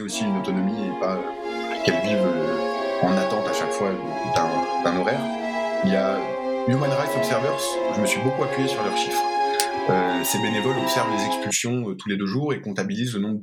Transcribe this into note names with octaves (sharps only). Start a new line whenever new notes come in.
A#3 C#4 E4 G4
A#3 C#4 F4
C#4 F4 G#4
C#4 F4 G#4
A#3 F4 G#4 F5
C#4 E4 G#4 E5
A#3 F4 G#4 C5
A#3 F4 G#4 C#5
C4 E4 G4
C#4 E4 G4 C#5
A#3 C#4 F4 G#4 C#5
A#3 F4 G#4
C#4 E4 G#4 G#5
C4 F4 G#4
C4 G4
A#3 E4 G#4 G5
A#3 E4 G#4 E5
C4 G4
C#4 G4 C5
C4 G4 C5
C4 E4 G#4 C#5
A#3 F4 G#4 E5
C#4 F4 G#4 C#5
A#3 C#4 E4 C5
C#4 G4
C#4 F4 G#4 C#5
A#3 F4 G#4 G#5
C#4 F4 G#4
C#4 F4 G#4
C#4 E4 G4
C#4 G4 A#5
C4 F4 G#4
C4 E4 G4
C4 E4 G#4 G#5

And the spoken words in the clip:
aussi une autonomie et pas qu'elles vivent euh, en attente à chaque fois d'un horaire. Il y a Human Rights Observers, je me suis beaucoup appuyé sur leurs chiffres. Euh, ces bénévoles observent les expulsions euh, tous les deux jours et comptabilisent le nombre